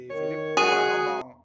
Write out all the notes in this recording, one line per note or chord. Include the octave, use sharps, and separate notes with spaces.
D#3 C#5
F#3 G#3 F#4 G#4